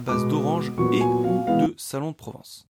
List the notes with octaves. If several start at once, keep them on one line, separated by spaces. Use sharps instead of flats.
B2 G#3 B3 D6
A#2 F#3 B3 C#6
G#5
F5
E3 G#3 B3 F5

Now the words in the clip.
base d'Orange et ou de Salon de Provence.